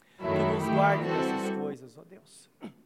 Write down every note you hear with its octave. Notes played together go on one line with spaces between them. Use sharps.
F#2 D#3 F#3 A3 E4
D#3 A3 E4 G4
E3 G3 C4 F#4 A4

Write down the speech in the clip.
que nos guarde dessas coisas, ó Deus,